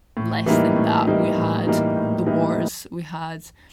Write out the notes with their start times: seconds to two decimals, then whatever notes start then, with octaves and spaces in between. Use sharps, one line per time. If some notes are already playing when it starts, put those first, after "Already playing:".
0.17 A2
0.46 E3 G3 A#3 D#4
0.76 A2
1.07 E3 G3 A#3 D#4
1.37 A2
1.67 E3 G3 A#3 D#4
1.96 A2
2.26 E3 G3 A#3 D#4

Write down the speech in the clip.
less than that. We had the wars, we had